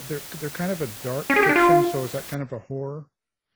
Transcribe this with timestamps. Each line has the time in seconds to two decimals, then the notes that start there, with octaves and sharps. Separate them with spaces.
1.30 C#4
1.36 G#4
1.43 G4
1.49 D4
1.56 F4